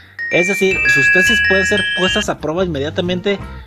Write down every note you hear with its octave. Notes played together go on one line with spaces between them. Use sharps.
A#6
D7
E7
G#6
F#7
A#6
G7
F7